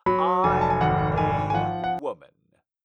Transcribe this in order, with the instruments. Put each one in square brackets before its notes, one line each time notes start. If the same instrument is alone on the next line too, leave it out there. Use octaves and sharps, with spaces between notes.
[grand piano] F#3 B5
F1 G#5
A5
G#5
G#1 F#5
G#1 G#5
G#5
F3 F#5
F#5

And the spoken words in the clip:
I'm a woman.